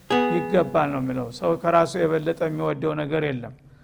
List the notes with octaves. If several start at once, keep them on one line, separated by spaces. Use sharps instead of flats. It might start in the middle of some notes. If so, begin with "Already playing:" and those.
B3 G#4